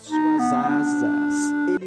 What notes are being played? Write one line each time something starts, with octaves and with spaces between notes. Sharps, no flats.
D#4
B3
B3
D4